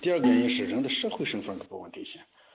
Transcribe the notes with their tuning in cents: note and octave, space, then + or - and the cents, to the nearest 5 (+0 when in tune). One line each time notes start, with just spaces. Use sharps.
B3 +30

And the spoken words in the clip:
第二个原因是人的社会身份的不稳定性，